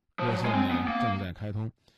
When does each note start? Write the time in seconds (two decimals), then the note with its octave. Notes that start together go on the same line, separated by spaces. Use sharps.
0.19 F3
0.28 F#3
0.45 G#3
0.54 C4
0.71 B3
0.88 A#3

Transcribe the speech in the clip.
热线呢正在开通，